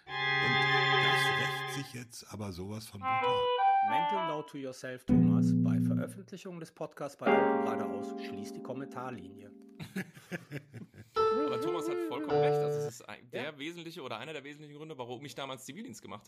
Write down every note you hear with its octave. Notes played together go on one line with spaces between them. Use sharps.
C#3 G4 G#4 G#5 C6 A6
C4
B4
G5
D4
E4
A#2 F3 G#3 B3
G#3 A#3 C#4 G4 F5
A4
D3